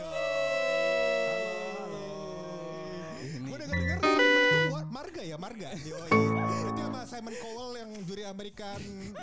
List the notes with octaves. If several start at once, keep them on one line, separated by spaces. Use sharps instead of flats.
C#5 E5
F2 A6 B6
D4 D#4 F#4 G4
B4
D#3
A1 A4 C#6 C#7